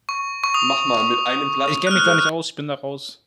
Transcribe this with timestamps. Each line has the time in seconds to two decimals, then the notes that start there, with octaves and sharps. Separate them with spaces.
0.09 C#6
0.44 C#6
0.54 D#6
1.87 F#6
1.91 F6
2.14 F#6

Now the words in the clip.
mach mal mit einem Plattenspieler. Ich kenne mich da nicht aus, ich bin da raus.